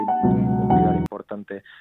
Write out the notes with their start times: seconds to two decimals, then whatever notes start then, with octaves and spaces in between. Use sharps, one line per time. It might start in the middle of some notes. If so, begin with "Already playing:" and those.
Already playing: A5
0.08 F#5
0.23 C#2 B2 F#3
0.70 E2 D3 F#3 F#5